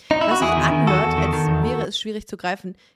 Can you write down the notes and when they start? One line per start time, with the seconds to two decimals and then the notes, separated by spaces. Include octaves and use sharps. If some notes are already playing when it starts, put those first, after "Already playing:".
0.11 D#4
0.21 E4
0.31 F#4
0.41 E2 E4 G#4
0.57 D#3
0.71 D#3
0.87 E2 F#4 A4
1.02 E2
1.18 D#3
1.33 D#3
1.48 E2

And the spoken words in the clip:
Was sich anhört, als wäre es schwierig zu greifen,